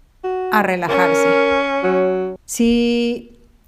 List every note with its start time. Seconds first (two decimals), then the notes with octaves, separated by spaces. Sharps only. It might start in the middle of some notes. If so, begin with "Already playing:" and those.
0.24 F#4
0.89 C#4 A#4
1.84 F#3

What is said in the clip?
a relajarse. Si